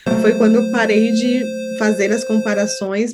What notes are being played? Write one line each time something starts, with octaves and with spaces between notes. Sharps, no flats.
F#3 A3 A#3 C5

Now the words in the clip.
foi quando eu parei de fazer as comparações,